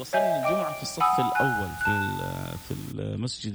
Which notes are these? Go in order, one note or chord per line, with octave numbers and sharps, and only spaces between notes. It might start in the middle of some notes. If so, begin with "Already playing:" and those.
C#5 D#5 E5 G#5 G6
D#5 G5 D6 D7
F#5 G#5 B5 D#6 E6
G#5 F#6
A5 F#6